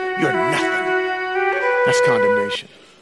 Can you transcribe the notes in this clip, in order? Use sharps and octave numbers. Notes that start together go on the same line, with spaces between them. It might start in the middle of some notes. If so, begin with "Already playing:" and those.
Already playing: F#4
E4
F#4
F#4
G4
C#5
B4